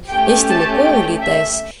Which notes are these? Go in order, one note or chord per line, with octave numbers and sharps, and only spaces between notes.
A3 C#4 G4 G5
A5
G5
E5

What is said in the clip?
Eestimaa koolides